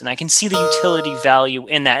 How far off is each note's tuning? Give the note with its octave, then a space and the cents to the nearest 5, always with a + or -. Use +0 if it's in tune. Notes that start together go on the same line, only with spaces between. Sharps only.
A#4 +0 D#5 +0